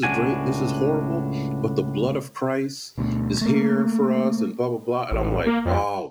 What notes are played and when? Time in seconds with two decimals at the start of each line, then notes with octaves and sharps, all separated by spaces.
0.03 C#2 A2 F#3 D4 F#4 G#5
2.98 D2 B2
3.41 A3 A#3
5.11 A1
5.46 A#3
5.65 F2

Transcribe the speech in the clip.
is great this is horrible but the blood of christ is here for us and blah blah blah and i'm like oh